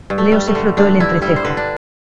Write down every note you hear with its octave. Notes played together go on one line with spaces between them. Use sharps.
G2
A3
G3
A3
D3
G2 D4
G2 E4
G3 E4
C5
D3 B4
D4